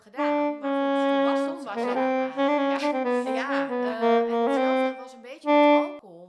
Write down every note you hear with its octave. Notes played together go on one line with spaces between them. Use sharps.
D4
C#4
A#3
B3
C4
C#4
D4
C#4
D4
C4
B3
C4
C#4
B3
A#3
A#3
C#4
C4
D4